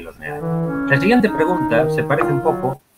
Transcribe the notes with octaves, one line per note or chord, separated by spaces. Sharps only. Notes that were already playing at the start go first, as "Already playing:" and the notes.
D3
E3
C#4
D#4
D#3
F4
F#3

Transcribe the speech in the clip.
los NEAE. La siguiente pregunta se parece un poco,